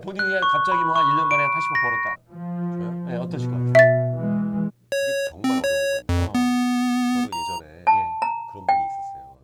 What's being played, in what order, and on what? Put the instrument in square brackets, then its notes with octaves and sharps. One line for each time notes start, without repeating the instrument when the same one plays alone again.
[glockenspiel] F#6
C#6
B5
C#6
D7
A#6
[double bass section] F3
B2
[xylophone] E5 A6
[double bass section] E3 G#3
[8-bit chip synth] C#5
C4
C#5
F2
B3
A#5
[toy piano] A5
A#5
G5